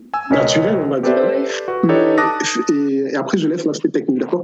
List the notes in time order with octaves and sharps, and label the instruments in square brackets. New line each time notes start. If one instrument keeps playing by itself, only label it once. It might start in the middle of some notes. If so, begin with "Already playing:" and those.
[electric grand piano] G#5 E6
C#2 B2 A#4 C#5 D#5 B6
G4 A4 B4 C5 D5 E5
F#4 B4
D4 D#4 G4 A4 B4 C#5
A5 D6 D#6 F#6 A6 A#6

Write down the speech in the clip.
naturel, on va dire. Oui. Mais et, et après, je laisse l'aspect technique, d'accord?